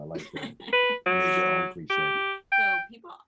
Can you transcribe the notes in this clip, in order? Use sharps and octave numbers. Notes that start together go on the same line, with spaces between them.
B4
F#3
G4
G5